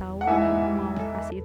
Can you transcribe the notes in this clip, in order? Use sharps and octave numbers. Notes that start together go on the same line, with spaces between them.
F#5
G#2 E3 E5 G#5